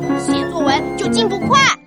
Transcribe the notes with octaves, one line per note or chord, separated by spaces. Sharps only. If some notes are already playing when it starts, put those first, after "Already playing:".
Already playing: C#2 C#3 F3
C#4
C#2 C#3 F3 C#4
C#4
C#2 C#3 F3 D#4
C#2 C#3 F3 A#3
F2 C3 D#3 A3